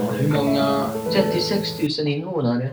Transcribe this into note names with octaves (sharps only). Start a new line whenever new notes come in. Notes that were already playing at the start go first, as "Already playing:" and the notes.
Already playing: A2 B4
G#3
A2 C#5
E5
G#3 E5
E5
A2 C#5
A4
E3 G#3 B4
A4
A2
E3 G#3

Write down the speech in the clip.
Ja. Hur många... 36 000 invånare.